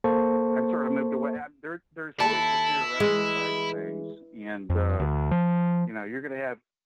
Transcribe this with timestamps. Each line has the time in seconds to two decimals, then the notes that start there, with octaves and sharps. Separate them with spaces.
0.04 A#3 A4 C5 A5 C#6
2.20 D#2 E4 A4 A5
3.00 E3 G#3
4.70 F2
5.00 D2
5.31 F3